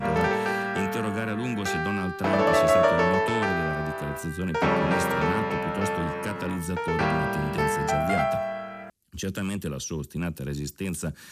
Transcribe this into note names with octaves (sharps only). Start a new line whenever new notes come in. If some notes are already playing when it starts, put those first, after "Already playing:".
Already playing: A2 G3 A#3
A4
G4
A4
G4
A4
G4
G2 E3 A3
D5
A4 C#5
D5
C#5 E5
C#5 E5
A#4 D5
A4 C#5
A4
A4
G4
A#4
F2 C#3 G3 C#4 A4
G4 A#4
A#4
A4
A4
A4
A#4
A4
A2 G3 A#3 G4
A4
E5 G5
F5
E5 G5